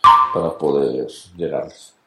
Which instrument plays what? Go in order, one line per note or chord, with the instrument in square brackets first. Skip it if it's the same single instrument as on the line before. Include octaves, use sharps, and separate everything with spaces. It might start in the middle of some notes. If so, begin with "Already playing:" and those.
[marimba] A#5 C6 D6